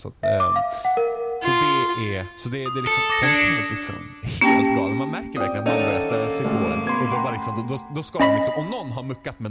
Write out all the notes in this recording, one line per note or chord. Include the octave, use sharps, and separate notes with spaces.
E5
D6
F5
F#5
A#4
F4
D#6
A4
D6 A#6
D4 G#6 C#7
A#3 C#4 G4 G5 A5 A#6
C4 F4 D5 G5 D#6
D3 D#3 C#4 D#4 A4 C#5 F5
A#3
A1 C#3 G#3 F#4
B3 B5 C6 G#6
F#5 G5 A#5
C#4 D#5 B5 B6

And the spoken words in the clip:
Så, att, ehm, så det är, så det, det är liksom, folk är helt liksom, helt galna. Man märker verkligen att någon börjar störa sig på en. Och då, bara liksom, då, då, då ska de liksom, om någon har muckat med